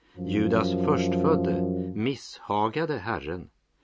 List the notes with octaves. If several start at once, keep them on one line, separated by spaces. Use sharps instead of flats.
F#2 F3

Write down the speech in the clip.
Judas förstfödde, misshagade Herren.